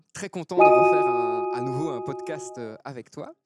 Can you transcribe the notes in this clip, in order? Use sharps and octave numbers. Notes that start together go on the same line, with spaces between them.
F4 F#4 D#5 G#5 D#6 D#7